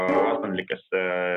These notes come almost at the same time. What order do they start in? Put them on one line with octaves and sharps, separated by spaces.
C#4 D4 G4 A4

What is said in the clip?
vastandlikesse